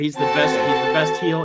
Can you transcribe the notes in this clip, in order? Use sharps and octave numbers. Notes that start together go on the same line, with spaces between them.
C4 F#4 A4 A5
A5